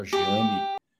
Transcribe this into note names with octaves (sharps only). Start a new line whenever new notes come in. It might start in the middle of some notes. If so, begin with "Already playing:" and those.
G4